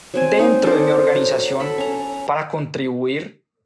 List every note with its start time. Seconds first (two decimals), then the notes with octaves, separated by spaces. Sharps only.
0.14 F#3 C4 G#5
0.39 D#4
0.63 D4 A4 A#4 C5
1.15 F#3
1.60 A4 B5
1.78 C#4 A#5